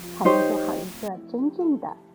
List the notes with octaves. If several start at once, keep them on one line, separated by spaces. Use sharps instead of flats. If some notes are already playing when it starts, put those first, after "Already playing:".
D#4 G4 C5 C#5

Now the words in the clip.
才能做好一个真正的